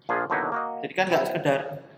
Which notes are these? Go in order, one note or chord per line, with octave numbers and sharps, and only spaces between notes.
A#1 A#2 F3 D4 G#4 F5
D#2 B2 D3 F#3 D#4 E4
A#3 F#4 D#5
B1 E4 F#5 G5